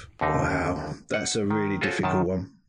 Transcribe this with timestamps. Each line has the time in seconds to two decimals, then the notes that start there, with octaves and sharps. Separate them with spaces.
0.21 D#2 D3 D#4
1.14 F#5
1.50 D#3
1.81 F4 F#4 G#4 A4 C5 C#5
2.03 F#2 D#3 A5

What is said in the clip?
Wow, that's a really difficult one.